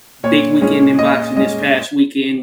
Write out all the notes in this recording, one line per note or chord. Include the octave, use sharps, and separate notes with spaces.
A#2 C#5
G#3 C#4
A#2 D#5
G#3 C#4 D#5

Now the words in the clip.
big weekend in boxing this past weekend.